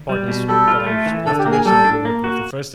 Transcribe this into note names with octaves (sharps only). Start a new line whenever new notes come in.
G3
B2
G3 A4
F4
A3
E3
D3 A4
G4
A#3
G#4
G3 A4
D4
A#3
F#4